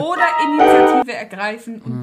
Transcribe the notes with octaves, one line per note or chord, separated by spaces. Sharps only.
D#5 E5 A#5
D#4 G4 A4 B4 F#5 G5